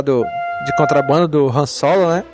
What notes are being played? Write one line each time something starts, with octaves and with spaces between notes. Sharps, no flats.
F5